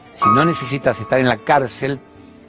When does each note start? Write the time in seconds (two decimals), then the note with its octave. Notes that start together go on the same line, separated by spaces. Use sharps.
0.22 C#6 D#6